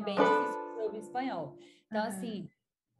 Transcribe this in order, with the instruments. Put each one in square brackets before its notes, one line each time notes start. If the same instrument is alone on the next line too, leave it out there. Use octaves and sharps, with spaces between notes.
[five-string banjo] F3 D4 A4 B4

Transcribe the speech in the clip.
Nossa. bem difícil você ouvir espanhol. Então, uhum. assim,